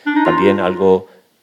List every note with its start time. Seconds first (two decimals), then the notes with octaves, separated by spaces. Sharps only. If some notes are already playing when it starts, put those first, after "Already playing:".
0.06 D4
0.16 D#4
0.25 F4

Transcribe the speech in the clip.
también algo